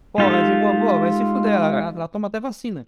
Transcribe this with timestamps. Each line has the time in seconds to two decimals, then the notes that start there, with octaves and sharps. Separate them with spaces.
0.18 G#3 D#4 F4 G4 A4